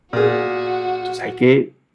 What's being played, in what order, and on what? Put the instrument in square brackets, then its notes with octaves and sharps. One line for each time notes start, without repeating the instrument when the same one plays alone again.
[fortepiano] A#2 G#4 [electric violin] F#4